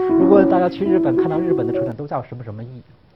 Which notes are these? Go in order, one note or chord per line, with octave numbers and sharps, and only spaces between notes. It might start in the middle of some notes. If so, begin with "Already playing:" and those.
Already playing: F#4
E4
C#4
C#4
E4
F#4
E4
F#4
C#5